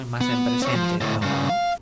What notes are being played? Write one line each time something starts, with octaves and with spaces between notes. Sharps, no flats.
B3
C4 C#5
F3
D2 A2
G2 C#3
F5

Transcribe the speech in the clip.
Y más en presente, digamos, ¿no?